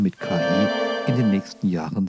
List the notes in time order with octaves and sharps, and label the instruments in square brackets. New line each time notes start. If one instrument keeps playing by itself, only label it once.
[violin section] A3 A#3 C4 D5 G6